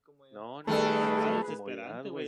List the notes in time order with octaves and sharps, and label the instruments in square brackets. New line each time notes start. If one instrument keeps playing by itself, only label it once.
[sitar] D#3 G3 A4 [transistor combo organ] A3 [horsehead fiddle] G#4 B4